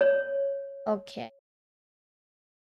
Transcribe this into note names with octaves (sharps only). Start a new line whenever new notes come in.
C#5